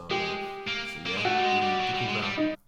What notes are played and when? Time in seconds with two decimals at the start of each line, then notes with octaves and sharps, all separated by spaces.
0.11 G#3 G4
0.67 A#3
1.06 A#3
1.17 G#3
1.24 A3 F#4
1.36 G3
1.44 G#3
1.63 G3
1.80 F#3
1.95 G3
2.09 G#3
2.23 G3
2.38 D#4